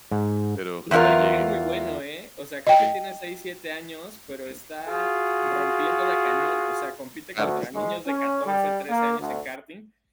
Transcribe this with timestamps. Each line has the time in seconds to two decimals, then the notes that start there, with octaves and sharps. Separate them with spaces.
0.11 G#2
0.91 E2 E3 B3 F4 A#4
2.67 D#5 G5
4.88 F4 F#4 G#4
7.37 D2
7.75 G#3
8.07 C#4
8.46 G3
8.90 A#3
9.20 D2